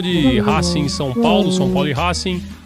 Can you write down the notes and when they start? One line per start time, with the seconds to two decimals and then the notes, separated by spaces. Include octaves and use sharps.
0.13 F3
0.24 C4
0.34 G#3
0.45 G#3
0.56 F3
1.15 A#3
1.29 G#3
1.43 F#3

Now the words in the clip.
de Racing São Paulo, São Paulo e Racing,